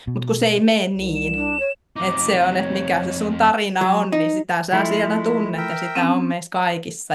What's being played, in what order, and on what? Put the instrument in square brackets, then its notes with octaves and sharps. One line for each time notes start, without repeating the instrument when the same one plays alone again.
[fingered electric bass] B2
[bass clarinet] C2
[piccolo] E7
[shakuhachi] D4
C#5
[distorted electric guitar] F2 D#4 [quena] D6
[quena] C#5
[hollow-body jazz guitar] F#3
D#4
[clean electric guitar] F3 A3 E4 [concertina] G#3
[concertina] A#4 E5 G5
[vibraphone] C4 C#4